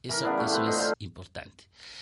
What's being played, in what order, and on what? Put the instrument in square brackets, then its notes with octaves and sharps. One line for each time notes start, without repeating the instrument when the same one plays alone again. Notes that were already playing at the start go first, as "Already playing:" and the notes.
[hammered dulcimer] E3 A#4
C#3 B3 D4 E4
G3 A3
C4 F4 B4 C5
D3 D#4
A4 C5 F5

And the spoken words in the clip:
Eso, eso es importante.